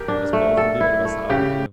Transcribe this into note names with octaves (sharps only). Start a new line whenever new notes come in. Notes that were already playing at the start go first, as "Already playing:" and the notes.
Already playing: G4 A#4
D4
A3
A4
E4
A3
C#3 G4